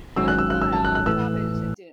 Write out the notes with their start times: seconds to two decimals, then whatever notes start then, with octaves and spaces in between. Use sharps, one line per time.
0.16 G#1 G#2 F#3 C#4 F#4 E6
0.28 F#6
0.38 E6
0.50 F#6
0.62 E6
0.73 A5
0.85 F#6
0.95 F#6
1.06 A2 E3 A3 E6